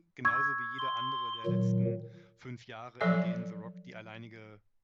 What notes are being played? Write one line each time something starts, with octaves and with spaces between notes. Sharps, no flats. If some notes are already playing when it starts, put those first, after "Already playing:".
C#6 E6 G#6
C6
A#2 D#3 F#3
F3 F#3 A4 D5 E5 G#5